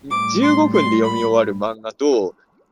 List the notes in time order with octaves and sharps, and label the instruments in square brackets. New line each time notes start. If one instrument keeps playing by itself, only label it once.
[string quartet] A2 G3 D6
C6
C6
B5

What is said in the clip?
15分で読み終わる漫画と、